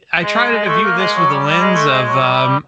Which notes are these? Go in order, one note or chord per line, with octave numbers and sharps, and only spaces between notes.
G#3
G#3
A3
A#3
G#3
F#3
G3
G3
G#3
A3
G#3
F#3
G3
G3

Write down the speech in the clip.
I try to view this with the lens of um,